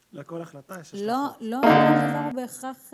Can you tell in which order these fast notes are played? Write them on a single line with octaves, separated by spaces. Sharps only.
A#3 D#4 D3